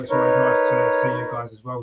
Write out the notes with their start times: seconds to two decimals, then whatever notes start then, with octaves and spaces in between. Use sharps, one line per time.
0.10 D#4 A#4 B4 C#5